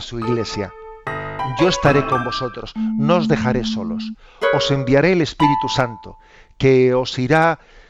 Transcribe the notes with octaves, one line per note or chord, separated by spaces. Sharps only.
A4 D#6
G1 D#6 A#6
G5 B5
B4 C#5
G#1 A2 C3 C#6 E6 D#7
D6 G6
A3
G#4 A#4 B4 C#5
A5 B5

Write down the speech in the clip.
su Iglesia yo estaré con vosotros, no os dejaré solos, os enviaré el Espíritu Santo, que os irá